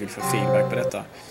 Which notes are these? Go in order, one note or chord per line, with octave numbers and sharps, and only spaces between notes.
C3 F#3 C4 F#4
C5
C5